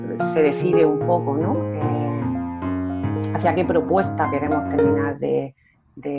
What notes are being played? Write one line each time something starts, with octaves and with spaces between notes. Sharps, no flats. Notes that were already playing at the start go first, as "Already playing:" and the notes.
Already playing: A#2
F3 F5
G#4
D#3
G#4
A#2 F5
G#4
G#2
C5
A#2 C6
C6
F2
F5
F#2 C6
F5
G#2
A#4
F#2 F5
F2
A#4
F#2
F5
G#2
F2 C6
F#2
F5
F#2
A#4
G#2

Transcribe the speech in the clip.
se decide un poco, ¿no? Eh, hacia qué propuesta queremos terminar de